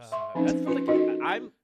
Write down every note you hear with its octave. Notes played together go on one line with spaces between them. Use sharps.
E5 C6 C#6
F3 C4 C#4 D#4
C#4 F4 B4
D#4 F4 F#4 A4 A#4 D#5